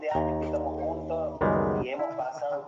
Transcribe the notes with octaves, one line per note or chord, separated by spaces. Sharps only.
D#2 A#5
C#2 F#2 D#3 G3 G#3 B3
E4